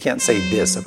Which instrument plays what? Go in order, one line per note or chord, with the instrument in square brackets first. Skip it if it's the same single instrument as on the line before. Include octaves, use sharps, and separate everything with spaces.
[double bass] F#3 [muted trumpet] C5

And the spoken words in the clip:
can't say this of